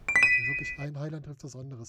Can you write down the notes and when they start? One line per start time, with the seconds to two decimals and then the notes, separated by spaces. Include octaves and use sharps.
0.09 D7
0.16 B6
0.23 D#7